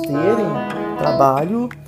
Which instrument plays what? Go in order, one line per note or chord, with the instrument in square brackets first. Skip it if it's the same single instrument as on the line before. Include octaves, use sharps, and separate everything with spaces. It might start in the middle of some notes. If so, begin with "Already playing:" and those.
Already playing: [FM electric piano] E4
[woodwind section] A#2
G#3
B3
G#3
B3
[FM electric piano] E4